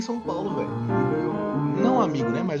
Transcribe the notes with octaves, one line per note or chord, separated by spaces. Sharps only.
D#3
G#3 D4
A#2
G3 D4 F4
D#3
G#3 D#4
D3
G3 C4 D#4
D#3
A#3 F4